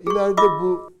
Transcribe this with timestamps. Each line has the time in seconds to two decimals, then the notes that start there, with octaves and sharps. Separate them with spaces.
0.07 G#4 C#6
0.37 F4 D#5 E5 D6 E6